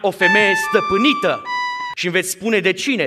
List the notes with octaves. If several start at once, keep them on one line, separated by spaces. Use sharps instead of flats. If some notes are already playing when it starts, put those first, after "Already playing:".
A5
D6
B5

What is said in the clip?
o femeie stăpânită. Și îmi veți spune de cine?